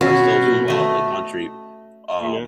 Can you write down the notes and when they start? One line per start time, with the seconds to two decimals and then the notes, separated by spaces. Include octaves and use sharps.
0.01 B2 C#4
0.68 A3 D#5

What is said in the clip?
are still doing Mhm. well, at Lake Country. Um,